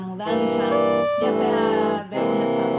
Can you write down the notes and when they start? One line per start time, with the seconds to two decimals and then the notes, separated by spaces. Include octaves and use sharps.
0.25 G2 E3 A#3
0.72 D5
1.20 G2 E3 A3
2.14 C3 E3 A#3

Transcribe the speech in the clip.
mudanza, ya sea de un estado